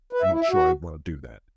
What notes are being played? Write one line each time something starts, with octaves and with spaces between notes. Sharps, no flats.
B4
E5
E4
E5
F#4